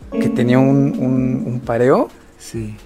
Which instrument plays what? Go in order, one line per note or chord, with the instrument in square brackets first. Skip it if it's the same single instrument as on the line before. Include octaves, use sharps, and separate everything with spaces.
[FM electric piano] A3 A#3 C#4 C#5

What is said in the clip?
que tenía un, un, un pareo Sí.